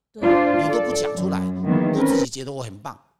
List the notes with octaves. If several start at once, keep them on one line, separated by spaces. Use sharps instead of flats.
D4 F4 C5 D5
A4 D5
F#2
D#3 E3 F#3 G#3 A#3 B3
C4 C#4 A#4 B4